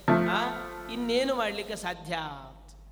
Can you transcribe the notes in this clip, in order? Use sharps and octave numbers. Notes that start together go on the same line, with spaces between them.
F3 A3